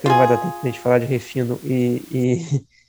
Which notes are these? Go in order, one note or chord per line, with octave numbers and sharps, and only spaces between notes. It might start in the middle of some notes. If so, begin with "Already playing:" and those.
F4 G#4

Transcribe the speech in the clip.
que não vai dar tempo de a gente falar de refino e, e,